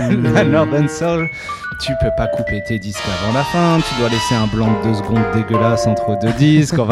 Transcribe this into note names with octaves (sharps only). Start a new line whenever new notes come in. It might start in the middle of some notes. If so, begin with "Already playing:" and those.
D#3
C#7
D6
F#6
E5
D5
B6
C#4 E4 F4 A#4 D5 D#5
A#3 D#4 G4 A5 A#5
C#4 E4 F4 A4
C4 D#4 A4 B5
G3 G#3 A#3 C4
G3
B3 F4 G#4 A#4
F4 F#4 D5 C6